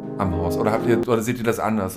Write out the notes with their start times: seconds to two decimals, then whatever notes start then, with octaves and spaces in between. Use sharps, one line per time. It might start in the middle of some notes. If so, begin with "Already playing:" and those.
Already playing: C3 D#3 G#3
0.25 C3 D#3 C4 G#4 D#5
0.75 A#2 F3 C4 F4